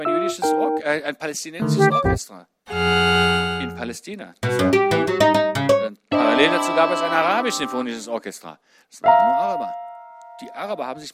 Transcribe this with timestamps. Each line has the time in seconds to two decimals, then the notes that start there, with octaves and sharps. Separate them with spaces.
0.05 F4 E5 E6
0.42 D#4 A#4 G5
1.60 D3 D#3 A3
1.77 G4
1.92 C#5 D6
2.04 A#1 F2 A2 G4
2.71 F2 G#4 F#5 F6
4.43 B2
4.59 F#2
4.73 G4
4.91 E3
5.07 F#3
5.20 D#4
5.34 D#4
5.55 C#3
5.69 C#5
6.12 C4 D4 E4 G4 C5 D#5 E5
9.04 E5 F5 A#5